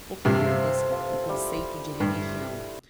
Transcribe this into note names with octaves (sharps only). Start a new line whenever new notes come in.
G2 C3 A4 E5
F4 C5
C4 F4
G3 E4
G2